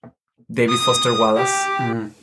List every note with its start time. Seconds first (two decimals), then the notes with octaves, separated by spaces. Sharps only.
0.69 D#6
1.37 G4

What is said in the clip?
David Foster Wallace.